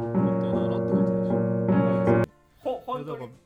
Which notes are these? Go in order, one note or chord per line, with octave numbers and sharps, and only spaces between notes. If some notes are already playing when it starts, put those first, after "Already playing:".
Already playing: A#2
F#3 C#4
A#2
F#3 C#4
A#2
F#3 C#4
A#2